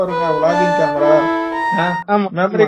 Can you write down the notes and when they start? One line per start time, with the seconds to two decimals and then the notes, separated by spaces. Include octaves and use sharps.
0.10 B4
0.46 D4 A5
0.98 E4 A4
1.55 A#5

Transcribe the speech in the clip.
வருங்க vlogging கேமரா மெமரி